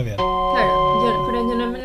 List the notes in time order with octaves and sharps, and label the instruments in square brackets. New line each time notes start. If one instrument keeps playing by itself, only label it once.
[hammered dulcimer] F#3 [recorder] C6